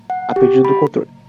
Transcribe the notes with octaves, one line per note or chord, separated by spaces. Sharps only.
F#5
G4
B5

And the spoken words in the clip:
a pedido do controle,